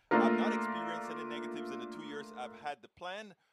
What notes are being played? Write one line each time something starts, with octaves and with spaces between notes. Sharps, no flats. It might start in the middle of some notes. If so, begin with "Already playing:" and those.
A3 A#3 D4 F4 A#4